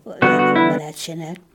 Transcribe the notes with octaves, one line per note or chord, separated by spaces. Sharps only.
D3 G3 B3 F#4
F#4
E4